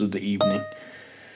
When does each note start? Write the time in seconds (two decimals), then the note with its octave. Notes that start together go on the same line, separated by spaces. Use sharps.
0.41 D#5